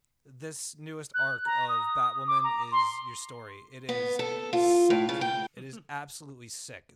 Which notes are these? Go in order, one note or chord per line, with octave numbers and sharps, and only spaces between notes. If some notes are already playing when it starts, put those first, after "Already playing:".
F#6
A#5
D#6
D6
A#5
C6
B3
A4
F4
A2
C#3
G5